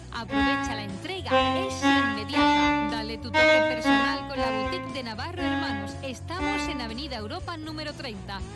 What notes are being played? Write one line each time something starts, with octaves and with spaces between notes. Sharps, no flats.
C#4
C4
C#4
D4
D#4
C#4
C4
C#4
D4